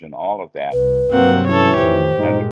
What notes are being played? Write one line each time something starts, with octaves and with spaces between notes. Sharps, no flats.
C2 B4
G2 C3 F#3 A#3 C4 F#5
E3 C#4 A4 C#5
F2 A2 D#3 G4 C5
G2 A#2 G#3 D#4